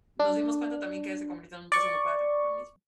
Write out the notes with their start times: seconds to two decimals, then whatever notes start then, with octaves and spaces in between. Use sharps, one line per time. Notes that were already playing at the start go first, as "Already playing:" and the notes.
0.19 D4
1.72 D5 C#6